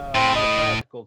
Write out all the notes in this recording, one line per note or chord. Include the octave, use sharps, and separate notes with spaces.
A2 C4
D#5